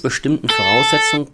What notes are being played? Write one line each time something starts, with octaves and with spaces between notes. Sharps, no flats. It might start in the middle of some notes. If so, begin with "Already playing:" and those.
A4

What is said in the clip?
bestimmten Voraussetzungen